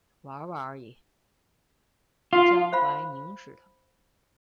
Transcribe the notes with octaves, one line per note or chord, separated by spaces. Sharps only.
F4
C5 F5 B5